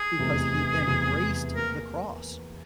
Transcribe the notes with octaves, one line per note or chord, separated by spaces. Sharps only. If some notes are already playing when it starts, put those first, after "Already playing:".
Already playing: G#4
F1 E2 C3
F1 E2 C3
A#3 A#4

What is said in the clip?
because he embraced the cross.